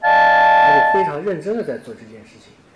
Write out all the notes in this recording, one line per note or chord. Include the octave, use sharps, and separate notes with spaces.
D5 D#5 F5 G#5 A5